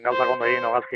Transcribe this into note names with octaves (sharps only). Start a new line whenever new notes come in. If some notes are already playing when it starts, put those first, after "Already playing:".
C5
C5